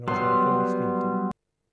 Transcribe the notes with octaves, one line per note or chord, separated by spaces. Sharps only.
F#3 G3 B3 C6